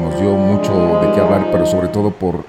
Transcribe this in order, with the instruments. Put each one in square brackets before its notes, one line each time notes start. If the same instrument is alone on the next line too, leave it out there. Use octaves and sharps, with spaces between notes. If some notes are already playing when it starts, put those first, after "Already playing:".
Already playing: [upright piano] F3 [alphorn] G3
[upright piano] F3
[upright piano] D3 [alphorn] G#3
[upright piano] F3
G3
[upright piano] F3 [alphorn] G#3
[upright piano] D#3
G3
F3
[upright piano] F3 [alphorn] D#4
[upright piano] F3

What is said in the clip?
nos dio mucho de qué hablar, pero sobre todo por